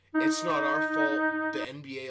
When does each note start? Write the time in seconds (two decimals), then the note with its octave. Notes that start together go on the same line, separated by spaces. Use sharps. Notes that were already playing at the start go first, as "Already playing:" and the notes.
0.14 D#4
0.25 D#4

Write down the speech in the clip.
it's not our fault the NBA